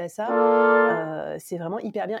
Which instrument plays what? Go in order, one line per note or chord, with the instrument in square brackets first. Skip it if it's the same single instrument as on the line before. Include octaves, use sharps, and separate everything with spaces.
[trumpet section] A#3 F4 A4 D5